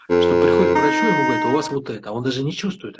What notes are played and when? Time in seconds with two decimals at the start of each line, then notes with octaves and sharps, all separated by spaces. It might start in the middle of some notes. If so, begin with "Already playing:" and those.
0.10 F2
0.75 D#4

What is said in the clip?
что приходит к врачу, ему говорят, у вас вот это, а он даже не чувствует